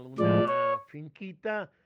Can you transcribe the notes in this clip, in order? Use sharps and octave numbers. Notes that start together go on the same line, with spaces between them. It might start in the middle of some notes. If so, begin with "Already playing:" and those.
A2 F3 G#3 D5
C#5